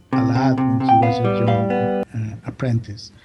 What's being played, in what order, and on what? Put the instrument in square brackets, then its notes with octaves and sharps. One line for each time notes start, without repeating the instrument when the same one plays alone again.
[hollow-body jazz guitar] C3
C3
C3
C3
G5
B3 F5
G3
G3 F5
B3